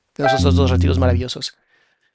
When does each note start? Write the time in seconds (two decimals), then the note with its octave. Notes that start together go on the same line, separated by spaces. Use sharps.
0.24 E5 G5
0.39 F2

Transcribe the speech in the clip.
Tenemos esos dos retiros maravillosos.